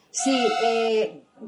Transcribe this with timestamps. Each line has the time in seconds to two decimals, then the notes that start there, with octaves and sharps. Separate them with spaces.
0.15 F5 F#5 E6